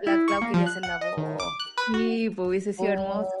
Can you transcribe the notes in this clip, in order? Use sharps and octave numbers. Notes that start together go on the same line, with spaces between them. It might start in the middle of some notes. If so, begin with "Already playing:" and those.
E4
C#6
A#3
F3
F#6
F#5
D#5
D#3
D6
F#6
B4
F#4